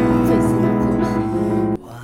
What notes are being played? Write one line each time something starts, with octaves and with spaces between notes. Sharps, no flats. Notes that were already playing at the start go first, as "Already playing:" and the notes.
Already playing: B1 A2 G#3 B3 E4
B1
A2 G#3 B3 E4
B1
A2 G#3 B3 E4
B1
A2 G#3 B3 E4
A2
F3 G#3
A2